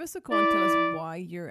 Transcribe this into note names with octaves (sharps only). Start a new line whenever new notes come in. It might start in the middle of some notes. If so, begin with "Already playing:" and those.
E4 D5 D6